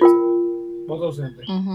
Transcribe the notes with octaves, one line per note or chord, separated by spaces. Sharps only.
F4 A#4 G5